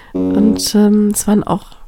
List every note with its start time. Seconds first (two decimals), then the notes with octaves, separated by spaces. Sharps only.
0.15 F#2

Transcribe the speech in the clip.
Und ähm, es waren auch